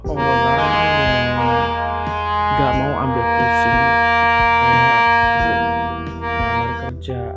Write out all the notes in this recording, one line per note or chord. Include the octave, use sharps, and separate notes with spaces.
A#3
G#3
A#3
G#3
A#3
A#3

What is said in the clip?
orang yang gak mau ambil pusing. Kayak untuk ngelamar kerja